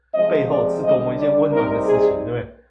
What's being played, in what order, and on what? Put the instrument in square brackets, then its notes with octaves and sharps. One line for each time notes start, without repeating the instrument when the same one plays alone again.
[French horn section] C3 F3 G#3 C4 D#5
D5
D3 G3 D4 D#5
D5
C3 G3 C4 D#4 A#4
G#4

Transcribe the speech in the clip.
背后是多么一件温暖的事情，对不对？